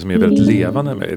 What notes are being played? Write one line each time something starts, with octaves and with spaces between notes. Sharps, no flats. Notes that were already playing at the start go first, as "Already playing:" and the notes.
A3
G#3
C#4
A#2
D4